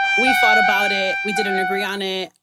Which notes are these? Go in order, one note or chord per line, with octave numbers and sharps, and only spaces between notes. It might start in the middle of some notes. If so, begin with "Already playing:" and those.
Already playing: G5
F#5
G5
F#5